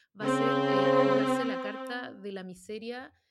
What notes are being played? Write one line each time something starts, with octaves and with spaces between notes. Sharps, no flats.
C#3 C4